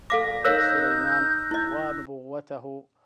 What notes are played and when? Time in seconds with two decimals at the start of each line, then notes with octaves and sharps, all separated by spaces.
0.10 A4 F5 D6 A#6
0.45 D#4 A#4 C#5 F5 E6 F#6 G6 A#6
1.51 E4 D#5